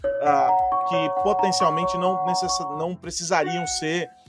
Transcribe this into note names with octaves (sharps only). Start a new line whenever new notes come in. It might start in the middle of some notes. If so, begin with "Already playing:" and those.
C#5
F#5
A#5
C#6
C#5
F#5
A#5
C#6
C#5
F#5
A#5
C#6